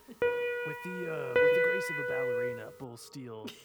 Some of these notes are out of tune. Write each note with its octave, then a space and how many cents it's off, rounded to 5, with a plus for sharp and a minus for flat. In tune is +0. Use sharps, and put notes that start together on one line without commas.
B4 -40
B4 -5